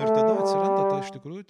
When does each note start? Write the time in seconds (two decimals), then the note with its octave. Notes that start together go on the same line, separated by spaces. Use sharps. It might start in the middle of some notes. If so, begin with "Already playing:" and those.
Already playing: A3
0.34 G3